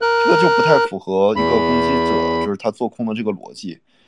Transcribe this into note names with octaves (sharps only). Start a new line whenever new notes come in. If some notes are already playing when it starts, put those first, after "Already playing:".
A#4 F#6
E2 B5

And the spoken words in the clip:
这个就不太符合一个攻击者，就是他做空的这个逻辑。